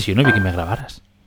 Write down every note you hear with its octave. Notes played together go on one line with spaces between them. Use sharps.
G6